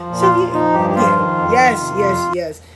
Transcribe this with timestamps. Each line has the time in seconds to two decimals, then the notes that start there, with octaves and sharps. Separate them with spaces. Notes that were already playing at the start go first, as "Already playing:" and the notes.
Already playing: F3
0.11 A#2
0.21 F4
0.32 F3
0.53 F3 D#4
0.74 G2 G4
0.90 G4
0.95 F3 F4
1.17 D#3
1.38 F2
1.59 D#3
1.80 C3
2.01 F2